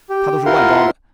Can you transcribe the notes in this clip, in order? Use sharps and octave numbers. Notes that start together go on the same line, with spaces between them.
G4
E4 F4 A#4 F#5 C6